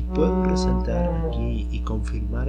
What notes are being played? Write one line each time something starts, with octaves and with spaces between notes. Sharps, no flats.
F#3
F3
E3
A#2